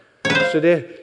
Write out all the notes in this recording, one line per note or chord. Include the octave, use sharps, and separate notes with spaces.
C#5
B4
C5
F5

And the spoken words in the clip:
Så det